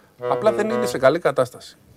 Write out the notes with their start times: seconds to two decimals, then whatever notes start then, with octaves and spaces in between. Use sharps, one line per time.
0.21 B2
0.45 A#2
0.70 B2